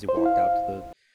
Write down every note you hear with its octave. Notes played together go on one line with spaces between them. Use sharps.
C5
E4
F5